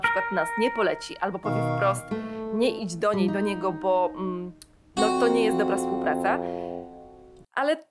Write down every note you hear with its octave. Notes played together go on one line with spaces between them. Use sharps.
A#4
B2 D#3 F5 C#6
A3
G3
D#4
F2 C4 F#4